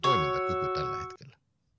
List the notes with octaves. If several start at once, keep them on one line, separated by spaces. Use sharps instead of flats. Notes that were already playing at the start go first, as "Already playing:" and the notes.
F#4 C#5 C#6 E6